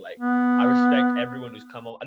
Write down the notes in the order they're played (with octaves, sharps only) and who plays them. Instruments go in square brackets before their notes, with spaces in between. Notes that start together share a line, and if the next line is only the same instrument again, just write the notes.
[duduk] B3